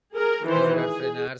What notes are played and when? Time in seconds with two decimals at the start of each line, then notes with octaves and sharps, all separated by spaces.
0.15 G#4 A#4
0.45 D#3 E3 C5
0.76 G#4